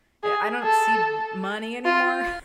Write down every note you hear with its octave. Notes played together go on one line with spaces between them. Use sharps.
G#4
A4
F4